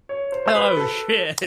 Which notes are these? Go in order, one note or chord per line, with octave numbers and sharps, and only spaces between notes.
C#5
C5
C5
B4
A4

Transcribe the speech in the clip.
Oh shit!